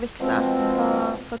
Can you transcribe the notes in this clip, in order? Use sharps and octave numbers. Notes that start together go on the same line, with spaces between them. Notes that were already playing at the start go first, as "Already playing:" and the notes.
B2 F3 G#3 C4